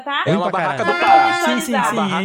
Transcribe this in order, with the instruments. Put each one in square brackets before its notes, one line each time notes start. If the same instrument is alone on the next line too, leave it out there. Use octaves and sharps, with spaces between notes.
[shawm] F4
[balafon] G5